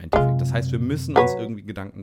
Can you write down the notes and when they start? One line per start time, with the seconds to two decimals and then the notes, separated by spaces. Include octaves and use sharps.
0.13 F#2 C3 G#3 F4
1.16 F#3 B4 C#5